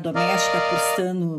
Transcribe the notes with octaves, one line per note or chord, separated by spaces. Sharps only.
A#4 D5 D#5 F5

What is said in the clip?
doméstica cursando